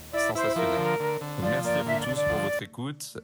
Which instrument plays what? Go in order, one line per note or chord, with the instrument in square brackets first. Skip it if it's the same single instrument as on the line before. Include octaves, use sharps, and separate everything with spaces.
[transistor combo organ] E4 [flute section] D5
[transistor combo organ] E4 [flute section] C5
[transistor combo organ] F3 [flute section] A#4
[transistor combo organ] D3
D3
D3
[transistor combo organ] F3 [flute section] D5
[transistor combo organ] A#3 [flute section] D5
[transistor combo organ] D3 [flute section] E5
[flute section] D5
[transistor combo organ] D3
[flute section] D5
[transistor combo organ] F3